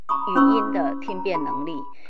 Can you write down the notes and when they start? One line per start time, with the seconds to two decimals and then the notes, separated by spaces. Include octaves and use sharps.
0.09 A#5 B5 C#6 D#6
0.35 C#4 E4 C5 B5 C#6 E6
1.08 A#5
1.34 G#4 B5